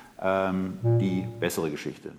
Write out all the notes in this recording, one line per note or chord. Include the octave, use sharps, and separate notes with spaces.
A#2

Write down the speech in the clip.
ähm, die bessere Geschichte.